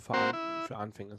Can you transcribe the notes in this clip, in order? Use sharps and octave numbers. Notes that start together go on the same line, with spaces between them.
A#3 C4 F#4 C5
E4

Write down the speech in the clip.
für, An für Anfänger